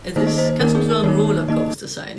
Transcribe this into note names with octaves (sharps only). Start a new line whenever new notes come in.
D#3 A#3 D#4 C5
D#5
C5
C5
D#3 A#3 D#4 A#4
G#4
A#4
D#3 A#3 D#4 C#5
D#3 A#3 D#4 D#5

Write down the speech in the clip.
Het is, kan soms wel een rollercoaster zijn.